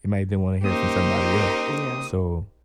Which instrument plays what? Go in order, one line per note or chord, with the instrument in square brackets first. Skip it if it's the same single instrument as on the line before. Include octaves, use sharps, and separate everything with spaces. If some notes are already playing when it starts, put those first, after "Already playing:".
[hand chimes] A#3 C#4 [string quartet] D#4 A#4 [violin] G4 C5 [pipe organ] D#6